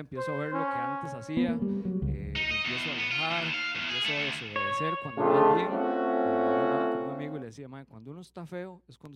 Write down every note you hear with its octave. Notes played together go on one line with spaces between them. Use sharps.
C5
C#4
B3
A#3
G3
F#3
C#2
D#4
D#5
E2
B3
F4
D#2
F5
E2
G#4
A3
D2
C#5
F2 C#3 A3 D4 F4
A3 C4 C#4 F4 F#4